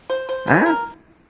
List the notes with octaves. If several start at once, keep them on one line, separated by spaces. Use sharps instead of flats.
C5
C5
C#3 E3 G#3 C#4 B4
A#4